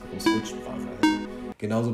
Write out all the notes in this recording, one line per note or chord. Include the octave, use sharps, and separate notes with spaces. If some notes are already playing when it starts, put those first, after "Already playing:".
Already playing: G#3 B3 F#4
E4
D#4